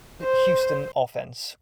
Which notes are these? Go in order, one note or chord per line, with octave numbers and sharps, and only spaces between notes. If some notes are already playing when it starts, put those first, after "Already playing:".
C5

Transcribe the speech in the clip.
Houston offense.